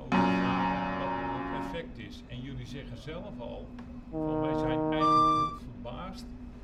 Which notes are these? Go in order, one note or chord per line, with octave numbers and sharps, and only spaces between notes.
F#2 A#2
D#3
D6